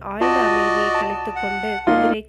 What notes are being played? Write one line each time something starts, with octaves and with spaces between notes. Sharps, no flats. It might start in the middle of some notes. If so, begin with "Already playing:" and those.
F4 F#4 D5 D#5 A5
A5
F#5
A#2 A#3 D#4 F4 C6